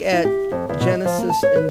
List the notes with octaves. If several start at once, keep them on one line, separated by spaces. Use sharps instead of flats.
E4
G4
F2
E2
B2
D#5
F3
A#3
A5
C#5
B4